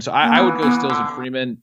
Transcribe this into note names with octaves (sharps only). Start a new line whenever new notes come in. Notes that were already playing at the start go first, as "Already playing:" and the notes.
A#3
E3 B3
E3 B3
D3